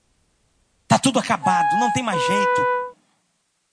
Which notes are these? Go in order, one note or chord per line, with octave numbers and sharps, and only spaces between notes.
G#5
B4